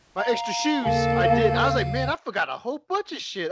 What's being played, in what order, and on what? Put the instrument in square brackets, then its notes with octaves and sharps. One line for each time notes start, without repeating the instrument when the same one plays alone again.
[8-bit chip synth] F5 A#5
[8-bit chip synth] D#2 C#3 F5 [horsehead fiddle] A#3 A4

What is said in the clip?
my extra shoes. I didn't. I was like, man, I forgot a whole bunch of shit.